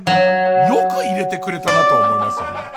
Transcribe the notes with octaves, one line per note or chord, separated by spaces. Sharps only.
F#3
D5